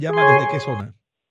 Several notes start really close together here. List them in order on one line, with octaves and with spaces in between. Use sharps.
G#4 C6 G#5 C#5